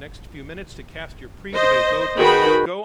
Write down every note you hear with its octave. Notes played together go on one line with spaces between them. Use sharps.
C5 D#5
D#3 F#4 G#4 B4 G5 B5